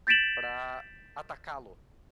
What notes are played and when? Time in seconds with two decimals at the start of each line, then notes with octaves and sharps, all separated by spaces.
0.07 G6 A6 B6 D7 E7 F#7